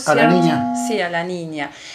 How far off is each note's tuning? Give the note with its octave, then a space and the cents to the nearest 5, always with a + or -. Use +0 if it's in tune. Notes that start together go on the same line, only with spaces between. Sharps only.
B3 +0 F5 +0 G#5 +0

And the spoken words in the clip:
A la niña. Sí, a la niña.